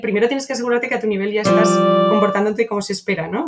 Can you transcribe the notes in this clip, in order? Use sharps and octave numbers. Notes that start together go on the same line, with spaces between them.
E2 F3 G3 D5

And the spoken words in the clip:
Primero tienes que asegurarte que a tu nivel ya estás comportándote como se espera, ¿no?